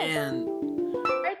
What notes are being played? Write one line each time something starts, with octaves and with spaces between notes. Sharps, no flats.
A4 E5
E4
G4
D4
F4
B4
E6
C5 D6